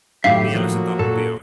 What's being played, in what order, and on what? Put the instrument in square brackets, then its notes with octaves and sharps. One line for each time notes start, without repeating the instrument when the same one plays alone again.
[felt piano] A2 D#3 [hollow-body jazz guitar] F#3 E5 [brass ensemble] G4 [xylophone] F5 C7
[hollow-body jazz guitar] F3 [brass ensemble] F#3 A#3 F#4
[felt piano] A#2 [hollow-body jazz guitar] A4